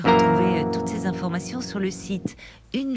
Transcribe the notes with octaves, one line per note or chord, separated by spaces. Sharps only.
A#1 F#2 E3 A#3 A#4 A#5